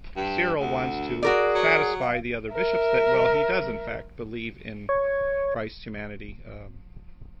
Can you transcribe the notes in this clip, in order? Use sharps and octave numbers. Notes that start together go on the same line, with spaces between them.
G2
D2 F#5
F#4 G#4 A#4 D5
F#3
F5
A#4 E5
C#5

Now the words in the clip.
Cyril wants to satisfy the other bishops that, well, he does in fact believe in Christ's humanity, um,